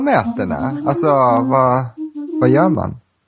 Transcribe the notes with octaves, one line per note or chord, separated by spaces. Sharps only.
A#3
C4
A#3
C4
D4
D#4
F4
G4
C4
D#4
D4
F4
D#4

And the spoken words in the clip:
mötena? Alltså, vad, vad gör man?